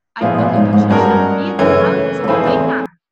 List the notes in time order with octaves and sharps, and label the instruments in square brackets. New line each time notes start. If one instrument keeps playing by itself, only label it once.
[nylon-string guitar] A#2 [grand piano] F3 G#3 B3 E4
[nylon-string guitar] A#2
G#2
G#2
[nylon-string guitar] G2 [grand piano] G#3 C#4 F#4 A#4
[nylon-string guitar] F#2 [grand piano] C#3 E3 A3
[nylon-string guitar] E2
[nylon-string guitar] F2 [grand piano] A3 C4 E4 G#4 B4
[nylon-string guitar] E2